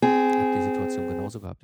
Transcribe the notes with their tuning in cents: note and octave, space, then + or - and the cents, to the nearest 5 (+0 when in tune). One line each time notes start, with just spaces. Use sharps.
C4 -20 G#4 +5